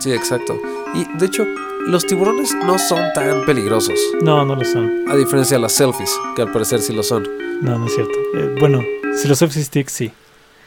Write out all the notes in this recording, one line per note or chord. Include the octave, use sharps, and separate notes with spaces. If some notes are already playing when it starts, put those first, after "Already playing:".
Already playing: C4
F4 A#5
G#4
A#5
C4
A#5
D4 C6
D4
F6
G4
D4 D#6
D4
G4
G4 C6
A#5
D4
G5
D4
F5
D4 D#5
G4
D6
D4
F4
G#4
C4
C4
F4
F4
C4 D#6
C4
G5
G4
C4 G#5
A#5
G4
D#6
D6
C4 D#6
D4 D6
G#4
G#4
D4
F4
D4
C6
G#4 D6
G#4
D4
G#4
G#4
D4